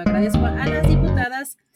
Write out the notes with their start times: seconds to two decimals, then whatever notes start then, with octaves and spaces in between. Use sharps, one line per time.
0.06 G#3
0.34 D#2
0.66 D#3
0.83 F#1
1.07 F#2